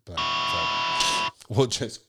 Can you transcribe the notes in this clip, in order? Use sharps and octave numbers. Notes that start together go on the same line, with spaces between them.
E4 F#4